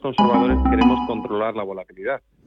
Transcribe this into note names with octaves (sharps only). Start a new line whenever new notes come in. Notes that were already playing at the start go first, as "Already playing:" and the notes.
G#3 G#5 B5
C4
C2
C4
B3 G#5 B5